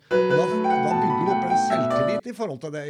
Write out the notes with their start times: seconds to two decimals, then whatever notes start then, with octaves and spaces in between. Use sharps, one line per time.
0.11 F#3 B4
0.30 B4
0.50 A3
0.64 G5
0.70 F#5
0.90 B2 A5
1.10 B5
1.26 G5
1.30 A3 F#5
1.50 G5
1.70 B2 E5
1.90 D5